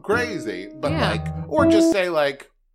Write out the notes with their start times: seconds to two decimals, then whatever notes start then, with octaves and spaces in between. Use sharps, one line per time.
0.12 D#4
0.84 E2 D#3
1.58 E4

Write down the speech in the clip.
Crazy, but Yeah. like, or just say like,